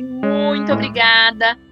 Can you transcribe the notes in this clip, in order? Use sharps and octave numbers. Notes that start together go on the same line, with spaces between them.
G#3
A2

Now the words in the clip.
Muito obrigada